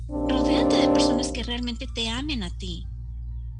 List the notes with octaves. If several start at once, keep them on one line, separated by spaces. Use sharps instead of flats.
D#2 C4 D4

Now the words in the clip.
Rodéate de personas que realmente te amen a ti.